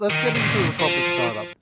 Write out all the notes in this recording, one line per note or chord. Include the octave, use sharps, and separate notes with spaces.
D#3
A#2 C#3
F3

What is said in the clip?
let's get into the corporate startup.